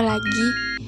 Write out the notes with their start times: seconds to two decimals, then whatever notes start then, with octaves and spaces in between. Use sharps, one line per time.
0.10 F6
0.26 A#6 D#7
0.41 G#6
0.56 C7 F7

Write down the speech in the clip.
lagi.